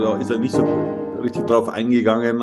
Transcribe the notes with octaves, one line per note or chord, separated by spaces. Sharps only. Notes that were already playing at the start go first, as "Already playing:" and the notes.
Already playing: G#2 G3
D#3 G#3 D4 F4 A#4
F3 G#3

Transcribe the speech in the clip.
Da ist er nicht so richtig drauf eingegangen.